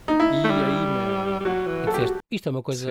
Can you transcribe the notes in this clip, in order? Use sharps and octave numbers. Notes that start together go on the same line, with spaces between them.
D#4
E4
A3
G3
G3
F#3 F#4
E3
F#3 A4
G4
F#4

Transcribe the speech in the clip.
Y ahí me... E disseste, isto é uma coisa.